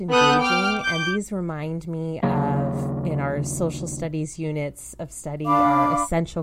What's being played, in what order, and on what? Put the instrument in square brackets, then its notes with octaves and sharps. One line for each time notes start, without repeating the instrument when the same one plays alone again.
[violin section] B3 A4 D#6 F#6 G6
G5 D6 F6
D6 G6
[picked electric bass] D#2 C#3 F#3 A#3
[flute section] D4 F5 B5 D6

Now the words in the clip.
engaging. And these remind me of in our social studies units of study, our essential